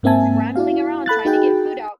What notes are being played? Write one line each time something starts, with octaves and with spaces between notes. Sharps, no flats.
G#2 A#3 C4 E5 G#5 A5
E4 F#4 F5
A4 B5 F#6 A6
D#4 F#4 G#4 G5